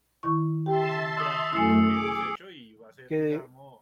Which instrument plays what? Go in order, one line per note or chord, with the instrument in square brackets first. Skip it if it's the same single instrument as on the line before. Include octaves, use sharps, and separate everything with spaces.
[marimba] D#3 E4 C#6
[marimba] G4 G5 [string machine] E5 A5 C6
[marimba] D#5 [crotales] D#6 E6
[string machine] F#2 A3 [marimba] E4 G#5 [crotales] E6 C7 C#7
[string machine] G#4 D6